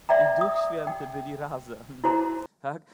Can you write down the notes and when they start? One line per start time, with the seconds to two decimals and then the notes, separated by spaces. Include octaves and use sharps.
0.09 D5 E5 G5 A#5
0.41 D#6
0.87 G5
2.04 E4 F#4 C5 A5 A#5